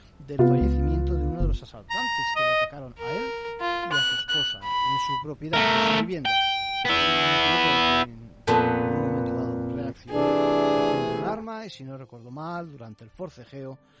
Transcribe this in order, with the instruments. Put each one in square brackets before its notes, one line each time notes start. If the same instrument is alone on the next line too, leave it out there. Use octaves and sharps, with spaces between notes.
[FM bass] C3 [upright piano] B3 F4
[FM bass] C#2
F#1
[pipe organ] A#5
D#5
[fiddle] A#4
F4
F#6
F#6
B5
[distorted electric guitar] A3 A#4
G5
B3 E4
[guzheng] F2 A#2 B3
[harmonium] C3 E3 A3 [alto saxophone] D4 [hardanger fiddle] G#4